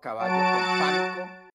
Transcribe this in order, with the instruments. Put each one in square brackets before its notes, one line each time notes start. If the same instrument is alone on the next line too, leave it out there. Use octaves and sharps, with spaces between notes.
[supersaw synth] F#3 F#4 A5 D7